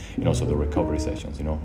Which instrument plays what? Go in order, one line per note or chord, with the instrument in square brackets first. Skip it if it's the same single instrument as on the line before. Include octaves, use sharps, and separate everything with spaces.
[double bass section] B2 [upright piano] B3
[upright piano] A4
[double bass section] A2
[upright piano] D#4